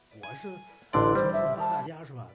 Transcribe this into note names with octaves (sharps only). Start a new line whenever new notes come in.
G#5
A1 D3 D5 C6
G3 C5
E5
A5